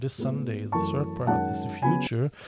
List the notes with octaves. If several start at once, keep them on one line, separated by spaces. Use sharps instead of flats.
A2 G#3 B3
F#2 E3 A3 C#4 A5 C#6
F#2 D#3 G#3 C#4 F#5 A5
C#3 F#3 B3 G#5 B5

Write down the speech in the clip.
this Sunday, the third part is the future,